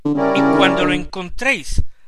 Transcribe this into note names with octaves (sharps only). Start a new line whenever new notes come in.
D3
C#3 G3 C#4 E4 A#4 D5
C#3
D3
C#3
D3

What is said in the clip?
y cuando lo encontréis,